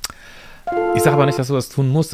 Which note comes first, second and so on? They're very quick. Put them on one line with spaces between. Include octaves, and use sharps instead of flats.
F5 F4 A4